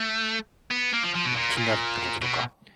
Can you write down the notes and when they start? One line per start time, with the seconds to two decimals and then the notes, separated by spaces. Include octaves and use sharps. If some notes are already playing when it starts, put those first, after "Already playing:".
Already playing: A3
0.71 B3
0.93 A#3
1.03 F3
1.14 F3
1.25 B2
1.36 A#2
1.57 A#2
2.22 B2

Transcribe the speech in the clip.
なんか気になったこととか、